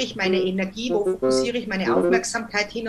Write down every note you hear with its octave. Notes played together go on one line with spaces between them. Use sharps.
F#3
F3
F#3
C3
A#2
F#2
F3
F#3